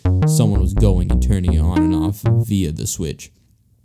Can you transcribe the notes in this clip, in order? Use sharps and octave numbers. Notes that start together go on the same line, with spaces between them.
F#2
D#3
C2
G#1
B1
D#2
D#4
A#2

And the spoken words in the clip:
someone was going and turning it on and off via the switch.